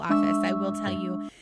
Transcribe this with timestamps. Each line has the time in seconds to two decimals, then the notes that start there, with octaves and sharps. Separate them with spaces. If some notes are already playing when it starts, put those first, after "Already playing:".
0.09 G#3 D4 E5 C#6 E6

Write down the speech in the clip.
office. I will okay. tell you,